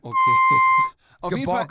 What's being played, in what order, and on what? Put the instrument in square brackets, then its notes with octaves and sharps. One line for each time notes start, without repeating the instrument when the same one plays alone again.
[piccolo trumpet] C6